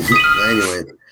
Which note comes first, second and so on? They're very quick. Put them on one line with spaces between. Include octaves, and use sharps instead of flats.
B6 D#6 D#7 F#7 F6